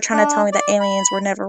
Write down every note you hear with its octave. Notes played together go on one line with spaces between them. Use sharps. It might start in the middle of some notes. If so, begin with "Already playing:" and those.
D4
D5
B5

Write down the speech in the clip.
trying to tell me that aliens were never